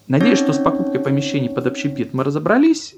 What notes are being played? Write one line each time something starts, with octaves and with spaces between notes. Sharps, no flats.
C4 C#4 D#4 C#5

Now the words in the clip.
Надеюсь, что с покупкой помещений под общепит мы разобрались.